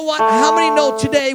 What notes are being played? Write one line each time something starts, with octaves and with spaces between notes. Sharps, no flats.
A3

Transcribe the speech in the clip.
what? How many know today